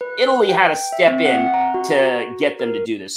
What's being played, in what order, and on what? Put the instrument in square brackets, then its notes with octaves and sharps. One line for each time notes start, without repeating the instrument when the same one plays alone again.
[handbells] B4
G5
E5
C4
F#5
A#5
F#4
A#4